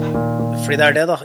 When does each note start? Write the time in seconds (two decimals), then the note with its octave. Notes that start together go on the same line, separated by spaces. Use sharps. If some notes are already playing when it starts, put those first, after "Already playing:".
Already playing: A#2 D#3
0.14 A#2
0.39 A#2